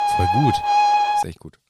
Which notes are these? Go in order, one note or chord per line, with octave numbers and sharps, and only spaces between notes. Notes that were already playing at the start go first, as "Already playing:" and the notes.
Already playing: G#5
G#5